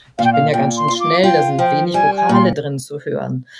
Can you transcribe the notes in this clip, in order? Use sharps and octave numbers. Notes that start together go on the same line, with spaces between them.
A#2 F5
G5
F5
A#2 G5
C6
F4
D6
F4 G5
F3 G5
G3 G#5
G#5
A#2 C6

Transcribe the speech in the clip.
ich bin ja ganz schön schnell, da sind wenig Vokale drin zu hören.